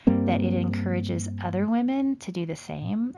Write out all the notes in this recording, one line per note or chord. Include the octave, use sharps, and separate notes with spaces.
G2 G3 A#3 C4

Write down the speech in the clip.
that it encourages other women to do the same.